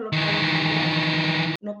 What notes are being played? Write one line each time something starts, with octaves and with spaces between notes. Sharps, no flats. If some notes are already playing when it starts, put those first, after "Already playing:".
D#3 E3